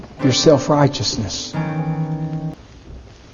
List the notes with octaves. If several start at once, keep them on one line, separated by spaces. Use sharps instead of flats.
B3 C4 D4 A4 C5 D5
D#3 E3 C#4 G5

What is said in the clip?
your self righteousness.